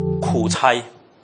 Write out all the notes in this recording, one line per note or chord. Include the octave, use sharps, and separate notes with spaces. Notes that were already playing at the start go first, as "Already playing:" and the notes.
Already playing: F2 D3 F3 G4 A4
G2 F3